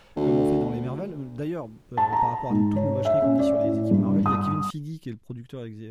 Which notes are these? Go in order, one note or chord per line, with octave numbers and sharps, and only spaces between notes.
D2
A5
A#5
G#2
C#5
E5
C#4
D5
A2
G2
D#6